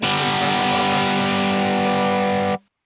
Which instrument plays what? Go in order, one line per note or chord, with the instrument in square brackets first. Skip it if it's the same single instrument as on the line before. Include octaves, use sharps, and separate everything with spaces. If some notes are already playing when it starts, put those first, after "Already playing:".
[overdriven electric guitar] G3 B3